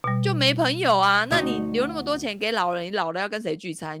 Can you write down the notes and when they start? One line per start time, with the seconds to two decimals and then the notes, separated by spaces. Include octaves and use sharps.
0.04 B2 G3
1.31 D2 D#4 F#4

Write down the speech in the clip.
就没朋友啊！那你留那么多钱给老人，你老了要跟谁聚餐？